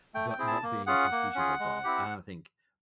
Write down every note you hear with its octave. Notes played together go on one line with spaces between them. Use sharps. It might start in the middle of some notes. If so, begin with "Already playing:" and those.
A3 G5
G5
C4 E4 G#4
A5
A#3
C#4 F4 G#4 F#5
A#3
C#4 F4 G#4
G#3
C4 E4 G4